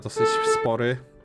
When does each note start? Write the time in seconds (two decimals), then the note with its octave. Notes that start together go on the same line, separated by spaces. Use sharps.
0.18 A4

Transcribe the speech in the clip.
dosyć spory.